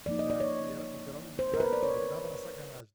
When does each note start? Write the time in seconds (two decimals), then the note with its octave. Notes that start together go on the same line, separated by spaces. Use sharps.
0.06 F3 A#3 D#4 D5
0.19 D#5
0.30 D5
0.40 C#5
1.39 C5
1.54 A#4
1.60 B4
1.73 D5
1.83 C#5